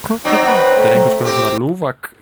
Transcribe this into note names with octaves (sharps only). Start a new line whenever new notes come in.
F#3 C4 D#4
B4
A3
C4 G4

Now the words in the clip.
Kopi lúa Þetta er einhvers konar svona Luwak